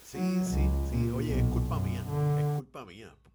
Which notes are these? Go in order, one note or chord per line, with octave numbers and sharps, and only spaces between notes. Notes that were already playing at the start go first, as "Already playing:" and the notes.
F#3
C#2
A#2
B1
F#2
D3